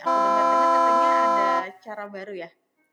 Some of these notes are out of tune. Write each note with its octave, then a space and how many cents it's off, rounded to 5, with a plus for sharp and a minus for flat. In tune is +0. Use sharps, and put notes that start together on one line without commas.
C4 +5 E4 +40